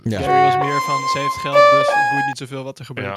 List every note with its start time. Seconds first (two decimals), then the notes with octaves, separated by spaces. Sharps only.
0.25 F#4
0.66 C6
1.54 D5
1.92 G#5